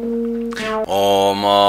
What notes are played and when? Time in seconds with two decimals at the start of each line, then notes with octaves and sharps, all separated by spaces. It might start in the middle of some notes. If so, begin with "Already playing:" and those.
Already playing: A#3
0.59 A3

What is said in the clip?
ओम